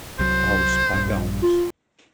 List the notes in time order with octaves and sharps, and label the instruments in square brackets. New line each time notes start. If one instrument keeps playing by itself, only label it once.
[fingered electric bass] C2 F#3 [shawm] C5
[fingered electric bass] A#1 G2
[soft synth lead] F4